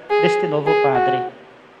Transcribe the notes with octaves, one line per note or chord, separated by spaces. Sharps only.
G#4
G#4
F#4